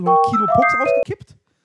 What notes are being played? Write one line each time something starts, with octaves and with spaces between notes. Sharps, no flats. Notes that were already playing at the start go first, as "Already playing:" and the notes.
A#4 G5 C#6
E6
E5 F5 D6
D#6 G6 C7
B4 C#5 E5 D#7